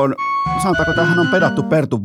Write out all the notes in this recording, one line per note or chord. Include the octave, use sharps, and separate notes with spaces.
C#6
D2 E3 F#5
A1 D#2 E5 F#6
A#2 G#3 C#4 F4
C4
G3 A#3